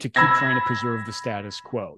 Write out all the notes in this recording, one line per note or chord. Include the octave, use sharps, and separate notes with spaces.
B5 E6 G#6 A#6